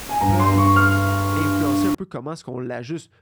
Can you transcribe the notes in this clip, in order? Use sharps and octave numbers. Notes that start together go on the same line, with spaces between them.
G#5
G2 A#5
C6
G2
C#6
F6